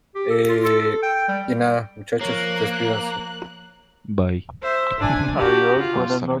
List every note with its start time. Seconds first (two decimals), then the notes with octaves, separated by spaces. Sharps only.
0.15 G4
0.30 A4
0.49 F4
0.65 A4
0.82 A4
1.03 G5
1.28 G3
2.21 F3 A#3 A#4 C#5 F#6
4.62 C5 E5
4.99 D4 G#5
5.37 F#4 G4
5.78 F4